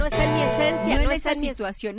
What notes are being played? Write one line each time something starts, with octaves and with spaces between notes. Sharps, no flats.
B2 F#3 A3
B4
A4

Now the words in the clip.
no está en mi esencia, No, no en está esa en mi situación.